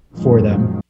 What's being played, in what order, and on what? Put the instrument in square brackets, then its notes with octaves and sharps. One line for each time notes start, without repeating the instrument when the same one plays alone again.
[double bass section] F#2 A#2 D#3 F3 F#3 G#3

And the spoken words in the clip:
for them,